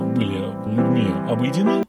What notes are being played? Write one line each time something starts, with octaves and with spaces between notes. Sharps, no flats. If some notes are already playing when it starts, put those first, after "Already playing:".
Already playing: E3 G3 C4
E3 G3 C4
G3 E4 G4